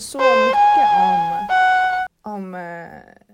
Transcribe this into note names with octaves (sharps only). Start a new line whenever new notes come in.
C5
G#5
F#5